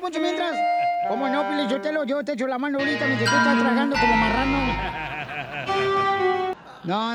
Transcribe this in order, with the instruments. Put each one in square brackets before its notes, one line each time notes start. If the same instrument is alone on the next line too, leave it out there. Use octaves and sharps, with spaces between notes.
[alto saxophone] D#4
F5
G3
[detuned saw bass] A#2 [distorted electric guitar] G#3
[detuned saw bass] A#3 [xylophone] B5 F6 G6
[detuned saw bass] G#1 [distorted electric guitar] C4 F4 [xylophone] A5 F#6 B6 [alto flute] A#5
[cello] G4
F#4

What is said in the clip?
Poncho, mientras? ¿Cómo no, Pili? Yo te, lo, yo te echo la mano ahorita mientras tú estás tragando como marrano. No,